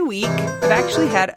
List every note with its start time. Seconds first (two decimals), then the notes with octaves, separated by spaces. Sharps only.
0.23 C2 G#2 E3 E4 D6
0.47 C5
0.62 E3 B3 D4 F#5 G#5
0.76 G3 B3 F4 F#4
0.92 G#2 C3 B3
1.06 D3 C4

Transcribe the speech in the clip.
week, I've actually had